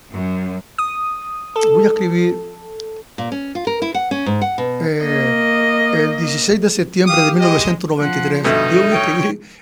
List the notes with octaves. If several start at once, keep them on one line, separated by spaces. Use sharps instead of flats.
F#2
D#6
A4
A#2
C#4
F4
A#4
E4
F#5
C#4
G#2
F#5
B2
A#3 D#5
G4 F5 D#6
G#3 D#5
F3 F#5
G2 B2 D3 D#4 A4 E5
C#5 G5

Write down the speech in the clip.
voy a escribir eh, el 16 de septiembre de 1993, yo voy a escribir